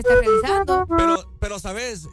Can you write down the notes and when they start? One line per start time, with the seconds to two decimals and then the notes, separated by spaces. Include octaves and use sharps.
0.05 B4
0.25 A4
0.47 G4
0.68 F#4
0.89 E4